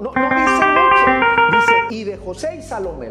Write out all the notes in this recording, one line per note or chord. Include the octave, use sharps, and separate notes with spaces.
C4
C4
G4
G4
C5
G4
C4
A#4
A#4
A#4
A#4